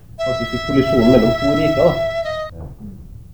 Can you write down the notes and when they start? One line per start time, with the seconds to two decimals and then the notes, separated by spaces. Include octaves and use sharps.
0.18 E5
2.24 D#5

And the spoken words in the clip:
faktisk en kollisjon mellom to riker. da.